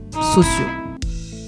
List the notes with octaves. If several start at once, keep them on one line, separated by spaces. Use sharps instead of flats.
D#4
E4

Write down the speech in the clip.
sociaux.